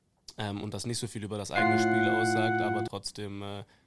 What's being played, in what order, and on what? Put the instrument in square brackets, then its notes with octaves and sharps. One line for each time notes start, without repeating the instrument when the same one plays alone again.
[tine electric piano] A2 F4 C7 [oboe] F#5